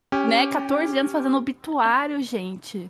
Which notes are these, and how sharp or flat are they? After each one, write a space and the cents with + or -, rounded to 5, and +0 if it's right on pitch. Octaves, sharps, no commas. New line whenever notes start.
C#4 +0 G4 +0 G#5 -45